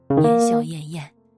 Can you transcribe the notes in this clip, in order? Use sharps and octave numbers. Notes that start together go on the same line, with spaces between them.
C#3
D#3
A#3